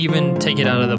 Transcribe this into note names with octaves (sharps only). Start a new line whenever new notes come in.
F3
D3
G#2
B2 G#3